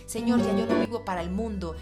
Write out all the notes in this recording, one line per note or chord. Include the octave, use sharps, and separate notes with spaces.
A#3
G3 C#5
D4 E4 F4 B4 D5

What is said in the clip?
Señor, ya yo no vivo para el mundo.